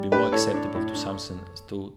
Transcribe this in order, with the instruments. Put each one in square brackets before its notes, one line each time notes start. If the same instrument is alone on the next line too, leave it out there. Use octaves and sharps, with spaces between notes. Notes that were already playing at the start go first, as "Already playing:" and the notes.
Already playing: [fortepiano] G3
[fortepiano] D4 [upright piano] G4 B4
[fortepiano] A2 [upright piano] A4 C#5
[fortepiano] D4
A2
D4